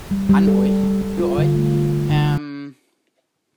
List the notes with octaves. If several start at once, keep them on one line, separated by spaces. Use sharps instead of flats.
G3
G3
A4
A4
G3
G3
F4
D3
A3
F4
F4
D3